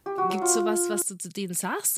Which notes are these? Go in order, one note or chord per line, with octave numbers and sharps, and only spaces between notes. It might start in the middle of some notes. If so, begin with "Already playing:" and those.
G4
F#4
F#3
F4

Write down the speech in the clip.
Gibt es sowas, was du zu denen sagst?